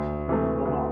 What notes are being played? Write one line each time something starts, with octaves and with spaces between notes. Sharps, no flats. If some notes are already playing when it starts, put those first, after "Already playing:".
Already playing: D2
C3 E3 A3
D2